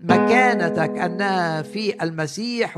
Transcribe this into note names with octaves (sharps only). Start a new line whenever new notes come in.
G#3 B3